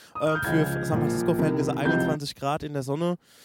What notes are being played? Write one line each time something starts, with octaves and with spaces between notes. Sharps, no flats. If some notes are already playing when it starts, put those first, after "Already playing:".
D#6
F6
G6
C#2 C#3 F3 G#6
A#1 A#2 F3
C2 C3 D#3
C#2 C3 F3 G6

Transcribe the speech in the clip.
Ähm, für San Francisco-Verhältnisse 21 Grad in der Sonne.